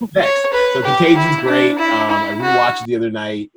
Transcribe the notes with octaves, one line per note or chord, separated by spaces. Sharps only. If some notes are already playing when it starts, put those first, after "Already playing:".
C#5
B4
G4
E4
D4
E4
E4
F#4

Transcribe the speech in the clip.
was next. So Contagion's great. Um, I rewatched it the other night.